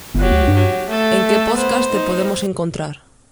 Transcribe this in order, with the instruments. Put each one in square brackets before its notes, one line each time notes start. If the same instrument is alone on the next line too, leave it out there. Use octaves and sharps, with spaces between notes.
[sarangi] F#3 [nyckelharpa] G4
[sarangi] F#3
[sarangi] A3 [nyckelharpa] A4
[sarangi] B3 [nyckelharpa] C5
[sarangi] D#4